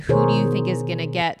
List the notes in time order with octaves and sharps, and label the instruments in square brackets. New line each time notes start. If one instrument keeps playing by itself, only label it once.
[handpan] B2 D#3 G#4 A#4 C5 C#5